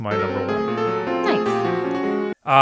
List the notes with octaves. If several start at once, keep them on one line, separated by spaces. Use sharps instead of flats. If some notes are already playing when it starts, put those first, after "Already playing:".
F#3 A4
A#4
C4
A3 G#4
A#2
A4
F#3
C4 F4
A3 G#4
A#2 G4
F3 F#4
C#4
F#4
G#3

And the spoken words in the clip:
my number one. Nice. Uh,